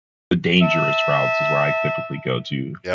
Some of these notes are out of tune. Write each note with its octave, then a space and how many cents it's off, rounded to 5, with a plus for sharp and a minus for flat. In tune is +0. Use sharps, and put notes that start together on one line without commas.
E5 -15 A5 +15